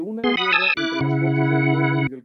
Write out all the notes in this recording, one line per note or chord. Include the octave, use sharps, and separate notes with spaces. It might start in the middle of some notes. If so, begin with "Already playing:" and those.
B3 G#4 C6
F#5 B5 D#6
G#5 A5 D#6 E6
E4 D6 F#6
C#3 E4 F#5